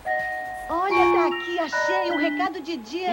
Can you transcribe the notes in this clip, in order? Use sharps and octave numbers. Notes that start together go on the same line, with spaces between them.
D#5 F#5 A#6
F4 G#5 A#5 C#6 D7
E6 A#6 F7
D5 D#5 A#5 B5 F#6 A#6
D4 B6 G7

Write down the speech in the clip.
Olha, tá aqui, achei um recado de dia.